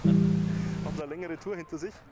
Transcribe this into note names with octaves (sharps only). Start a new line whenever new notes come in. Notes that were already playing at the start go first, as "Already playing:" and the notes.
A2 E3 G3